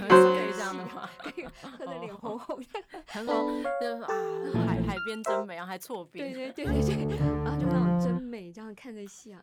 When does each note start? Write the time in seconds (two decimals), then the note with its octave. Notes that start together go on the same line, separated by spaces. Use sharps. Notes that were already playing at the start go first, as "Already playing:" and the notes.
0.10 F#3 C5
3.27 B3 D4 A4 B5
3.64 C#5 F5
4.08 G4 A4 A5
4.54 A#1 A#2 E3 A3
4.97 F6
5.26 G4 A#4 C5 E5
6.67 D2
7.18 D3
7.63 F3